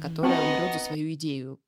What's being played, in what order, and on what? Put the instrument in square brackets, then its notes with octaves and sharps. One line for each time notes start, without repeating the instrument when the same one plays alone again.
[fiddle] B3 D#4 [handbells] C4 F#4 A5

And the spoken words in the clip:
которая умрет за свою идею.